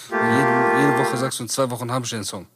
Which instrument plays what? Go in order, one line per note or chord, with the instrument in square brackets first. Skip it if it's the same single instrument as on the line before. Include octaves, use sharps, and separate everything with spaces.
[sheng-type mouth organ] A3 A#3 F4 G4